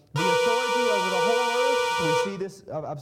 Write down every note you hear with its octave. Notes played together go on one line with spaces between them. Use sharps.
A#4 B4 D6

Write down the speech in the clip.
the authority over the whole earth. We see this, I've